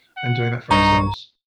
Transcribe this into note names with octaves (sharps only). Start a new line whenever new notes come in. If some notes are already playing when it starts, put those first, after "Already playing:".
F#5
B1 G2 D#4 A#5 C#6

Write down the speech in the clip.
and doing that for ourselves.